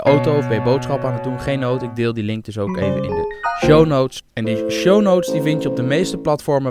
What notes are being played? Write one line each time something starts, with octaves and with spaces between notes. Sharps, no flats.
B2 C#5 C7
F#3 B5
C#3 G3 C5 D5
G#4 A5
A#6
F5 G5 A#5 D#6 F#6
A#1 D3 A#3 F4 C5 G5
A2 C5
A1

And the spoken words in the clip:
auto of ben je boodschappen aan het doen? Geen nood. Ik deel die link dus ook even in de show notes. En die show notes die vind je op de meeste platformen